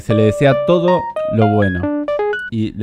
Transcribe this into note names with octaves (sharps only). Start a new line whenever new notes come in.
D5
D5
A#5
D#5
F5
G#6
D4
D5
G#4
F#6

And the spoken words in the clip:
se le desea todo lo bueno. Y